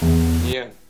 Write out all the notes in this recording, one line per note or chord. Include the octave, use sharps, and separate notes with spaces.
E2